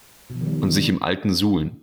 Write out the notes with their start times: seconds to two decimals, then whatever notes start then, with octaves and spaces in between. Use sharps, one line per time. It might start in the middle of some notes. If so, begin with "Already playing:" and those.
0.30 B2
0.35 F3
0.41 D#3
0.46 G3